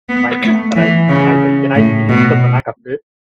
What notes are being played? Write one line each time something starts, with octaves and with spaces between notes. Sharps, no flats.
B3
A3
E3
C#3
A2
B2